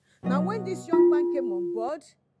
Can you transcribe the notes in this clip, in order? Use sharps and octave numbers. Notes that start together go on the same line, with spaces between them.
B2 F#3 D#5
F4 G#4